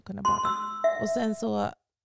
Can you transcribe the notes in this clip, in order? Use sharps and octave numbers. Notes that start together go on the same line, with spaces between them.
C6
E6
E5